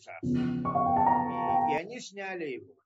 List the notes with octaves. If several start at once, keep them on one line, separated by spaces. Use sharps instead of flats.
E2 C#3 F3
C#6
F5
G5
A5
A#5
G5